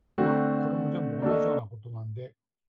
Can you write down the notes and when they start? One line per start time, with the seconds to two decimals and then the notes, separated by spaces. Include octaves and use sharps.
0.18 D3 A3 C4 F#4
1.22 A#3 D4 F#4 A4 D#5